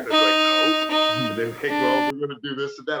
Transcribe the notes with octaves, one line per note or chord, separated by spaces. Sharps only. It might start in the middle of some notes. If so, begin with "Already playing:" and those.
D#4
D#4
D4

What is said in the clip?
And I'd be like, No. and they're like, Well, we're going to do this and that.